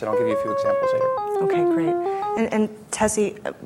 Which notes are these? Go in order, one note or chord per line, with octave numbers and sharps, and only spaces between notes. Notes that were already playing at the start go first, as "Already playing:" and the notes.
B4
C#5
C#5
C#5
C5
C5
G#4
G4
F4
E4
F4
G4
G#4